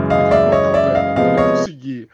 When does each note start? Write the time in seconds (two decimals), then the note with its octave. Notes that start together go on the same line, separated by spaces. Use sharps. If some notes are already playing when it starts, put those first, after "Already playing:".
Already playing: F#2 C#3 E3 G#3
0.10 D#5 F5
0.31 D5 E5
0.52 C#5 D#5
0.74 D5 E5
0.95 D#5 F5
1.16 C3 F3 G#3 B3 D#5 F5
1.37 C#5 D#5